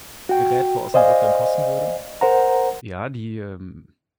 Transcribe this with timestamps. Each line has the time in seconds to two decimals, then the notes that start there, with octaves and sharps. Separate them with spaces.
0.29 F#4 G5
0.94 C5 D5 D#5 F5 G#5
2.21 A#4 C5 F#5 A#5